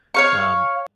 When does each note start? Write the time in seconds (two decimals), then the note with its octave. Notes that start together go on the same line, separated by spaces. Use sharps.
0.14 C#5 F5 C#6